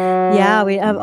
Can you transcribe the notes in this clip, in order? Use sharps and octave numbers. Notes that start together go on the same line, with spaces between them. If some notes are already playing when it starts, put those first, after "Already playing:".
Already playing: F#3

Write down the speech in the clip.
Yeah, we have Mhm.